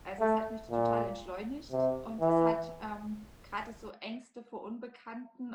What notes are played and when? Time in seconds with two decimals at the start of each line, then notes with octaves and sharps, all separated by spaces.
0.20 A3
0.70 A#2
1.71 C3
2.20 E3